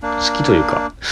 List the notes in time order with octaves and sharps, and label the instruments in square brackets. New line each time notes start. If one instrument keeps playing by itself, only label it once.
[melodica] A#3 D4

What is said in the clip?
きというか